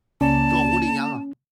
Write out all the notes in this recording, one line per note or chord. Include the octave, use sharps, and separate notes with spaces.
C#2 C#3 A#3 C#4 D5 A5